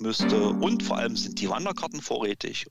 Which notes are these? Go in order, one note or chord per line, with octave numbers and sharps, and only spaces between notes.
G3 A#3 C#4 D5